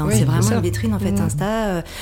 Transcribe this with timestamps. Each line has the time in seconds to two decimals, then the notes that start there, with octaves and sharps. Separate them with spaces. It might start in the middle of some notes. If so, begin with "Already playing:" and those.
0.13 A#2
0.22 C3
0.30 B2
0.39 A#2
0.48 G#2
1.16 G2
1.26 G#2
1.34 D3